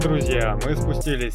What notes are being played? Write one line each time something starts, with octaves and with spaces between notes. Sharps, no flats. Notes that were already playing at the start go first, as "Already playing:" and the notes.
Already playing: A#1
A#2
A#1